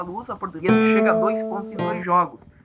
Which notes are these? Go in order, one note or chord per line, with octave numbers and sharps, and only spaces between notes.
A3
F3